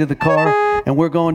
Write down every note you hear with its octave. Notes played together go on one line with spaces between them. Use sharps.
A5
C#5
A5
G#4